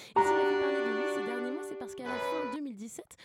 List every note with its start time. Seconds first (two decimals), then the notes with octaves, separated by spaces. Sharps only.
0.16 D4 F#4 G4 D5 A#5
2.04 F#2 B4